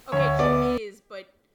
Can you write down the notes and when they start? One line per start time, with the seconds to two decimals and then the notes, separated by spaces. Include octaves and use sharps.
0.12 D2 C#5
0.39 B3 D5